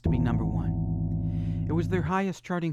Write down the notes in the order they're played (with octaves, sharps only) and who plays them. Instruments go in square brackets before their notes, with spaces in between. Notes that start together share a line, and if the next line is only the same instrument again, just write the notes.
[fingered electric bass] G#1 E2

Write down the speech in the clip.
to be number one. It was their highest charting